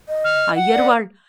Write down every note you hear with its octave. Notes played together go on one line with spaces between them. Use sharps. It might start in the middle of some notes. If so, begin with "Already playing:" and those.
D#5
F6
F#5
D5